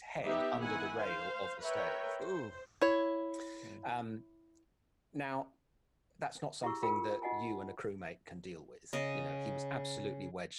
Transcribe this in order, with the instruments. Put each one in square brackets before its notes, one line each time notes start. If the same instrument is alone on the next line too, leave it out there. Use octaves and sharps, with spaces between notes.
[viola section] G3 B3 D#4 G4 E5
D#3 E4 F#5 G#5
C5 F5
A#4 B4 C#5 E5 G5
C5
[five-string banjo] E4 C#5
[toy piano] E4 G4 G#4 C#6 E6
F4 A4 A#4 G5
D#4 F4 D#5 F#5 G#5 A5
[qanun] C#3 D#5